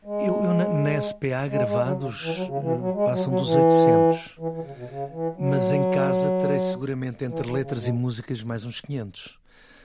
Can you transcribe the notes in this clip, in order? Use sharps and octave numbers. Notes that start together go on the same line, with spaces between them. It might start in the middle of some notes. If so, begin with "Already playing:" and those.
G#3
G#3
G#3
F#3
C#3
E3
F#3
C#3
E3
F#3
G#3
F#3
F#3
E3
E3
E3
C#3
B2
C#3
E3
F#3
E3
E3
C#3
B2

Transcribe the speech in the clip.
Eu, eu na, na, SPA gravados uh, passam dos 800, mas em casa terei seguramente entre letras e músicas mais uns 500